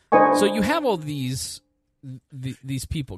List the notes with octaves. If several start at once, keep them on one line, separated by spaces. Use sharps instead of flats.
D4 B4 C5 D#5 G#5 C#6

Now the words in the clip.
So you have all these th- these people.